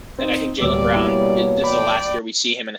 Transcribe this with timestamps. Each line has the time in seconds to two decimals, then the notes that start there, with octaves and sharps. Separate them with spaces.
0.18 C4 D#4
0.61 D1 B2 G3 A#3 C#5 D5 D6 E6
0.96 E4
1.64 D5 G5 B5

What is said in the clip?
and I think Jaylen Brown, this is the last year we see him in a